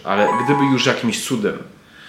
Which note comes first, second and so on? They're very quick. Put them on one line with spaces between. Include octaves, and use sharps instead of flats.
G#5 A5 B5 C#6